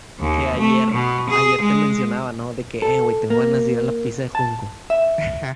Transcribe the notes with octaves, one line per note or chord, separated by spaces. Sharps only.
D#2
A3
B2
G#4
G#3
A4
A#3
A5
E5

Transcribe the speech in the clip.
que ayer, ayer te mencionaba, ¿no? De que, eh, güey, tengo ganas de ir a la pizza de Junco.